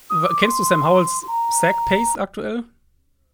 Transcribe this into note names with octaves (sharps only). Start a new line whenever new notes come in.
D#6
D6
D6
C6
A#5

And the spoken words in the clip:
kennst du Sam Howells Sack Pace aktuell?